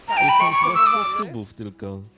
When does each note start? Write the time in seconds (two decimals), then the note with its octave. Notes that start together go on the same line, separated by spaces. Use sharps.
0.08 A#5
0.17 G5
0.29 B5
0.40 C#6
0.52 C#6
0.63 D6
0.75 E6
0.87 D6